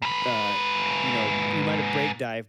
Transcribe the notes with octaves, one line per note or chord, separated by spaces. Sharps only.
G#2 B4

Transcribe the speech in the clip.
Uh, you know, you might have brake dive,